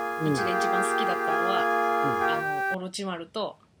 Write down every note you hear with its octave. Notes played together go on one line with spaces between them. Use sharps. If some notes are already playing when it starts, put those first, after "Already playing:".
Already playing: A#3 F4 G#4 G#5
G4 G5
G#4 G#5
G4 G5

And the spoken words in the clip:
うちが一番好きだったのは、うん。あの、オロチマルと